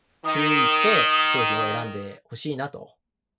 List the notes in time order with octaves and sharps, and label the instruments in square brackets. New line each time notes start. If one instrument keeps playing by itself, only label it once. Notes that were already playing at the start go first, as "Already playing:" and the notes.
[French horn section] D#3 [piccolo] D#6